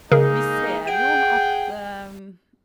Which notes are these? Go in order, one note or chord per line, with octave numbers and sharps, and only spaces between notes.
C#3 G#3 A#3 D#4 G#4 A#4
G#4 F#5 G5 D7